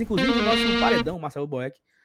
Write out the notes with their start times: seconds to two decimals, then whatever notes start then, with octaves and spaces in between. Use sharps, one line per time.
0.18 C4
0.29 A#3
0.40 G#3
0.51 A#3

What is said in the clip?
Inclusive, o nosso paredão, Marcelo Boeck,